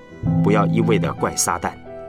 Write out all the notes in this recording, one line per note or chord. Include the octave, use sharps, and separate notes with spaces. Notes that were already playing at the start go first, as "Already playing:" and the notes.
A2 E3 C4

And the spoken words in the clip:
不要一味的怪撒旦，